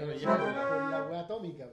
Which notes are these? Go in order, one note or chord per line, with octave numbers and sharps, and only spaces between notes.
F#3 G#3 A3 C4 E4
G#3 G5
C#4